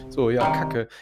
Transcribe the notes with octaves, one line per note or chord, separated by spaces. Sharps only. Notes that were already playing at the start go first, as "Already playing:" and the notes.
Already playing: C3
C3 D#3 G3